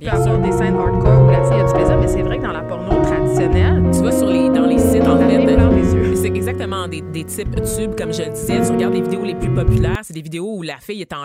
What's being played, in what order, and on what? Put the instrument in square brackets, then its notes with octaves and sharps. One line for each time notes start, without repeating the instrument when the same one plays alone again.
[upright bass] A#2
[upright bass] C3 [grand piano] F4 A4
[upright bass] F#3
[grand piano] F#4 A#4
[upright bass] F#3
[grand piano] F#4 A#4
[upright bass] A2
A#2
[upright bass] C3 [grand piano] A4 C5
[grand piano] A#4 C#5
A#4 C#5
[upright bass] D#3
[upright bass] C#3 [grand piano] D#4 F#4
[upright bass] C3
A#2
[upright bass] C#3 [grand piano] D#4 F#4
[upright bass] C3
[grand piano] D#4 F#4
[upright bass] F2
[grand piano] C4 D#4
C4 D#4
C4 D#4
A#3 C#4
[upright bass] F2 [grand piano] A3 C4
[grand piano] A#3 C#4
A3 C4
A3
[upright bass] F2
[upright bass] F#2 [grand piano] F#3
[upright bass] A#2
[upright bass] A2 [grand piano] A3
[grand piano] A3
[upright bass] C3
[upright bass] A#2 [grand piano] F#3 A#3
[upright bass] C3 [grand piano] F#3
[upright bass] A#2
A2